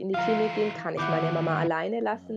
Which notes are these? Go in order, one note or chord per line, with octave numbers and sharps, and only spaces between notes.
E3 F4 F5 A#5
D#2 E3 E4 F#5 D6 G6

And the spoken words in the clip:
in die Klinik gehen, kann ich meine Mama alleine lassen?